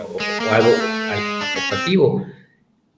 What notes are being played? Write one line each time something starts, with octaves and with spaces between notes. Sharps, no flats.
G#3
A#3
A#3
A3
G#3
D4
C#4
C4